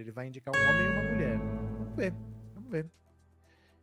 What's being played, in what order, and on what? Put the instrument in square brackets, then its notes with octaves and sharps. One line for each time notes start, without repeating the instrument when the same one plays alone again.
[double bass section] G#1 A2 A3 [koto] C#5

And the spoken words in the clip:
Ele vai indicar um homem e uma mulher. Vamos ver, vamos ver.